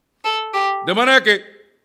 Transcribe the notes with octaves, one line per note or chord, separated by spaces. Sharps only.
A4
G4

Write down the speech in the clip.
De manera que